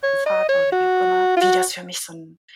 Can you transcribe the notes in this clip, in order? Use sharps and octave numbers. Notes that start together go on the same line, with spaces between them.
C#5
D#5
C#5
F#4
F4
F#4